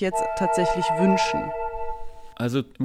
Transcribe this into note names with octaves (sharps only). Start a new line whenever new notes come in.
A#4 E5 A5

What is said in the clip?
jetzt tatsächlich wünschen? Also im